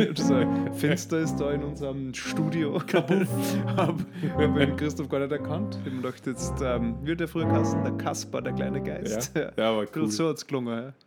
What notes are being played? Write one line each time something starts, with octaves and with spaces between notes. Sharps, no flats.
G#2 F3 A#3 C#4
C#2 C#3 E3 G3 C4
A#2 G#3 C4
A#2 G3 C#4
F2 C#3 G3 C4
G#2 G3 C4
C#2 C3 F3 C4
G#2 E3 A#3 C#4
C2 C3 G3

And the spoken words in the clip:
Das Fenster ist da in unserem Studio. Kabuff. Habe hab den Christoph gar nicht erkannt. Ich habe gedacht, jetzt ähm, wird der früher kassen, der Kasper, der kleine Geist. Ja, ja aber cool. So hat es gelungen.